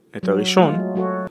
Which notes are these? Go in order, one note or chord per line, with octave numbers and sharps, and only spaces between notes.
F#3
G#3 A3 F4
F#3
F#3 F#4 A4 C#5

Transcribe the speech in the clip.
את הראשון,